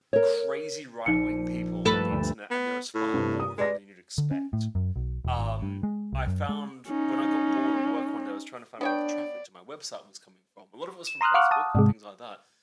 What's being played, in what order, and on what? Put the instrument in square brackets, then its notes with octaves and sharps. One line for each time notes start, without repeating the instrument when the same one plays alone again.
[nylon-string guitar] A#4 C#5
[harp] A#1 [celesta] D#4 C#7
[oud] G2 A4 B4 [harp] A3
[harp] D2
[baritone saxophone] B3
A2
[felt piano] G2 C3
D#6
[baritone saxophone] G#3 [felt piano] B4 D5 A#6
[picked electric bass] D3
C#4
A2
F#2
B1
E1
G#1
G2
G#3
C2
F#2
G#3
[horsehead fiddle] C#4 D#4
[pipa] B3 C#5 G5 [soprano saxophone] D4 [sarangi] D5
[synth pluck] E7
A#5 C6 D#6 F6 F#6
F5 F#5 C#6 D6 F6 F#6
A5 D#6
G#2 C3 G#3